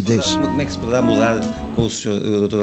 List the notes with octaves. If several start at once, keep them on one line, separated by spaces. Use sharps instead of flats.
F#2 D#4
F#2
C#2
C#2
C#4 E4
A3
A3 B3
C#2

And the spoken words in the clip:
me deixa. Como é que se poderá mudar com o, senhor, o Dr.